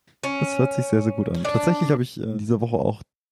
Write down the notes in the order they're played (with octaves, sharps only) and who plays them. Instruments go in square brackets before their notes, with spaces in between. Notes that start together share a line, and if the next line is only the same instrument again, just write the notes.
[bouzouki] C#4
D4